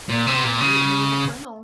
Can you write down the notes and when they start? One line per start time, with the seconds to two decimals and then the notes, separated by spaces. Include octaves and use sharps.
0.09 A#2
0.26 C3
0.44 A#2
0.60 C#3